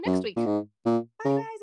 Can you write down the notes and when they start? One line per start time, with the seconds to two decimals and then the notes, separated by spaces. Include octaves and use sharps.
0.06 F#2
0.37 A#2
0.46 G#2
0.86 A#2
1.25 C#3